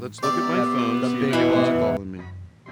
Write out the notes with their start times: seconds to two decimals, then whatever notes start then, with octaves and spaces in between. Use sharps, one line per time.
0.23 B3 G4 D5 E5
1.33 B2 E3 E4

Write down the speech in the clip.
Let's look at my That- phone, the see if big anyone's lug. calling me.